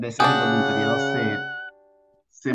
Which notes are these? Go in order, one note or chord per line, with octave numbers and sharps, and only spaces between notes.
C#3 D4 F#4 G4 F#5 G#5 D#6